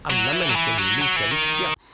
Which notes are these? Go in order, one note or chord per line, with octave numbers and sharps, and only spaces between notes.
F#3
E3
F#3
E3
F#3
F#3
E3
D#3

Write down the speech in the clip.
Alla människor är ju lika viktiga.